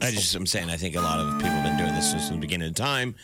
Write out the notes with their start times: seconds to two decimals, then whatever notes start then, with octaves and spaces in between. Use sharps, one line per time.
0.97 D3 A3 D#6
1.42 G5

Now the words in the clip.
I just, I'm saying, I think a lot of people have been doing this since the beginning of time.